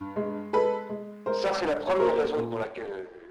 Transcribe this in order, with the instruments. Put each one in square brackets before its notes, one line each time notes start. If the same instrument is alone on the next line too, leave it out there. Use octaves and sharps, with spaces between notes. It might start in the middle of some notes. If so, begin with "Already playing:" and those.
Already playing: [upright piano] G2
G#3
G#3 A4 B4
G#3
G#3 A#4 C5
G2
C#5
A#3 A#4 C5
A#2